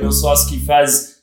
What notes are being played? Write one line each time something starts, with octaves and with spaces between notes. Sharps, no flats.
C#2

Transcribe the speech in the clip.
meu sócio que faz